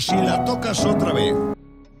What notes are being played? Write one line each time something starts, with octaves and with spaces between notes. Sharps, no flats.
E2 B2 F#3 B3 F#5
E5
F#5
G#1 F#2 C#3 E3 G#3 E5
G#4